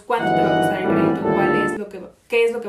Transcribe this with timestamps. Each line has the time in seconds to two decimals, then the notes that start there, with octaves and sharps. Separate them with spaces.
0.20 G1 D#3 E3 F#3 D#5 F#5
0.84 G#1 F#2 A2 E3 G3
1.23 D#2 A2 D3 G3 F4 A4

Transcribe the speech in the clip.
cuánto te va a costar el crédito, cuál es lo que, qué es lo que